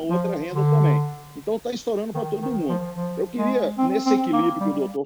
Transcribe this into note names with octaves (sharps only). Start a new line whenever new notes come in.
F3
D3
D#3
D#3
F3
F3
G#3
C4
C4
A#3
G3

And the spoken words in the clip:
outra renda também. Então está estourando para todo mundo. Eu queria, nesse equilíbrio que o doutor